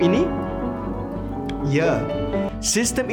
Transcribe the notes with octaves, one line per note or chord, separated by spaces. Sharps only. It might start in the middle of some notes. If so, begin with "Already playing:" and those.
Already playing: F#2 E3 C#5
F#2
F#2
B3
F#2
D4
C#3
C#3
D4 A4
D4
G3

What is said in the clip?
ini? Ya, sistem